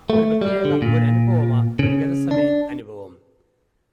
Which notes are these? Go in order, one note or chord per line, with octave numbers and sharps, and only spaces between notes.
A3
G3
D3
A#2
C#3
D4